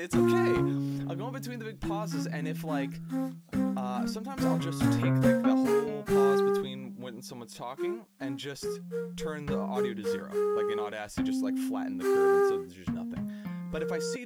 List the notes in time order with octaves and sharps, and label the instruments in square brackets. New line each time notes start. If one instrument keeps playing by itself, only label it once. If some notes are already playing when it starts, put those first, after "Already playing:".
[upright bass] A#2 [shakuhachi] F4
[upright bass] C#3
[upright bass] E3 [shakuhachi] E4
[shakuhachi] C#4
C4
C#4
C4
[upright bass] G3 [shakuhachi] C4
[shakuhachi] A#3
[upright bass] E3 [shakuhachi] C4
[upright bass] C#3
[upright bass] A#2 [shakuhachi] C#4
[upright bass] C3
[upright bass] A#3 [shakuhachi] C5
[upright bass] C4
[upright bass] A#3 [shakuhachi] G#4
[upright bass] G#3
[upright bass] G3 [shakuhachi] G4
[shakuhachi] F4
C#4
[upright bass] F3 [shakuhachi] G#4
[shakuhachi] A#4
A#4
[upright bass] G3 [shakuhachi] A#4
[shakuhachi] G#4
A#4
G#4
[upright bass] C4
[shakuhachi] G4
[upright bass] A#3
G#3
F3
[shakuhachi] A#4